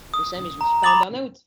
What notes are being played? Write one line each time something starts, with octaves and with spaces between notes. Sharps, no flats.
D#6
A#5
A#5 B5 D6 D#6 A6 F#7